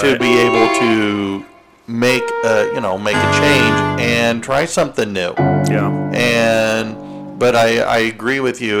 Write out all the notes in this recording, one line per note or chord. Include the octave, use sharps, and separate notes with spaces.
E4 F#4 G4 C#5
F4
A#4
G1 G#3 D4
G1 D3 C#4 F4 F#5 B6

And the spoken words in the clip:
to be able to make a, you know make a change and try something new. yeah, And but I, I agree with you.